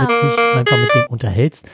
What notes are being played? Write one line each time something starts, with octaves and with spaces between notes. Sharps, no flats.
A#3
A#3
G#4
D5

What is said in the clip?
und mit sich einfach mit denen unterhältst.